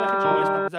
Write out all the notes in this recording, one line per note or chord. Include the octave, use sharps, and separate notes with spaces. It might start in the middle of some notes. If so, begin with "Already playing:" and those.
Already playing: G3
D#3